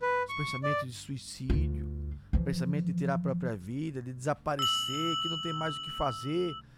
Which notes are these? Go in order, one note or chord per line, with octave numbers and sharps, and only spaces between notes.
B4
C#6
D5
D2 F4
E3 F3
E6 F#7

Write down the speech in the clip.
os pensamentos de suicídio, pensamento de tirar a própria vida, de desaparecer, que não tem mais o que fazer,